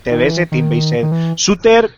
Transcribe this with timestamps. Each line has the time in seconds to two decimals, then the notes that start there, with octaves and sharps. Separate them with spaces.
0.11 D#3
0.22 E3
0.52 D#3
1.03 D#3
1.12 E3